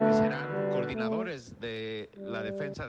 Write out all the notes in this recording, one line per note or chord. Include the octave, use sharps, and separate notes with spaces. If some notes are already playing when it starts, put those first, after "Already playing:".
Already playing: D2 D3 A3 B3
G3
A3
G3